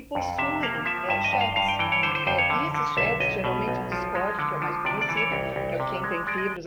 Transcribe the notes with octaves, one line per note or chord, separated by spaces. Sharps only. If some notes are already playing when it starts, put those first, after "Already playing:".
F2
C3 E5
A#3 F5
F3 E5
G2 E5
D#5
G2
F5
G2 F5
G5
E3 G5
C#5
D3 C5
C5
F2 C5
C#5
D3
D3
B1 E5
B1 D#5
B2
B1
F3
G#3
D3
F3
C3 D5
D5
E3
C#5
C2
C2
C3
G#3
G#3 D5
D#5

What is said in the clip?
possuem é, chats. É, e esses chats, geralmente o Discord, que é o mais conhecido, que é quem tem filhos